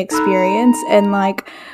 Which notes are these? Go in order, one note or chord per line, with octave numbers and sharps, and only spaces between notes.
D#4 A4 A#5 B5 E6 F#6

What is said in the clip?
experience. And like